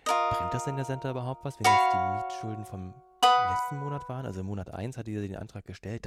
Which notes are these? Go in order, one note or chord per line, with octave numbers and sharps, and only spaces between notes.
F4 A#4 D#5
F#4 C#5 F5 B5
B4 F#5 B5 D#6